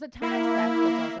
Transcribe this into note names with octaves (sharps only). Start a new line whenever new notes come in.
A#3 E4